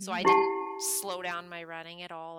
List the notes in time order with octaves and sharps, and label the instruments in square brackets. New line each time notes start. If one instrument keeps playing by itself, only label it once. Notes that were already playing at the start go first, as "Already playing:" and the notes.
[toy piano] E4 G4 F#5 A5